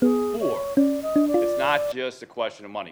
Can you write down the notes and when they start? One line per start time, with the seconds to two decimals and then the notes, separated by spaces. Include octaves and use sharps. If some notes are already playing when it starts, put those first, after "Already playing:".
0.02 B3 G#4
0.40 C#5
0.77 C#4 D5
1.02 D#5
1.16 D4
1.28 D5
1.34 F4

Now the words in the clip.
the poor? It's not just a question of money.